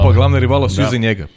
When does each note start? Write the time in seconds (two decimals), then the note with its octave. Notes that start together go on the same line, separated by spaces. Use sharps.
0.01 F#2 C#4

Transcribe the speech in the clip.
Oba glavna rivala su Da. da. iza njega.